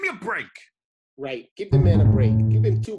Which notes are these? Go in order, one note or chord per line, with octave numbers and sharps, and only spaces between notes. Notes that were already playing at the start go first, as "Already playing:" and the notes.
C#3
G2
G#2
A2